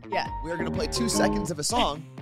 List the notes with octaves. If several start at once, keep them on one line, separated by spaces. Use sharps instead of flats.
A#5
D#2
D3 F#4
G#2 D#4 D#5 A5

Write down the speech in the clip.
Yeah. We're going to play two seconds of a song